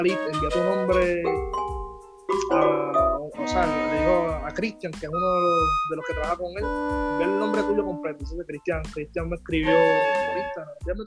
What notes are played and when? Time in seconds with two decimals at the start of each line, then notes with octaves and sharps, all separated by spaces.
0.08 D#4 C#5
0.33 D#6
0.50 B4 D#5
0.92 C#6
1.24 G4 G#4 A#4 F#5 G5
1.53 G#5 C6
2.29 F#4 G4 B5 D6
2.50 E4 C5 C#5 G#5 B5 C6
2.62 F#4 B4 D5 D6
2.94 E5 D#6
3.36 B3 D#4
5.15 D#6
6.00 B4
6.62 D4 B4
9.64 C#5 A5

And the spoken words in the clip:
envía tu nombre a, o, sea, le dijo a Cristian, que es uno de los, que trabaja con él, envía el nombre tuyo completo. Entonces Cristian, Cristian me escribió por Instagram, envíame